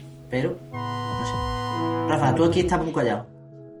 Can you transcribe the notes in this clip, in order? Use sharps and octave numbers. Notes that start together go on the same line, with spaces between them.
A2 B3 B4 A#5 C6
E3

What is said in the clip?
Pero, no sé. Rafa, tú aquí estás muy callado.